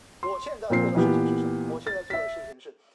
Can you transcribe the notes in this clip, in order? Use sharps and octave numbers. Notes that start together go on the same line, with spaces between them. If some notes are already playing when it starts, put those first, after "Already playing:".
C6
A#2 F3 C4 C7
A#2 E3 B3 G4
A6
E5 B6